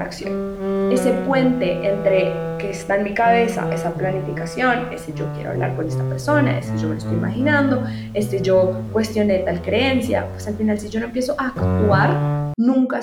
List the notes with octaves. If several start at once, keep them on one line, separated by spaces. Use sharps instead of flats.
G3
G3
F#3
E3
F#3
E3
D3
E3
E3
D3
C3
C3
B2
A2
A2
A2
B2
A2
G2
E2
F#2
F#2
F#2
D3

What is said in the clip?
acción. Ese puente entre que está en mi cabeza, esa planificación, ese yo quiero hablar con esta persona, ese yo me lo estoy imaginando, este yo cuestioné tal creencia, pues al final si yo no empiezo a actuar, nunca